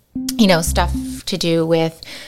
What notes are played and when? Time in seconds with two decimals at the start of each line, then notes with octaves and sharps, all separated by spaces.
0.15 C4
0.67 C2
0.94 C4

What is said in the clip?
you know stuff to do with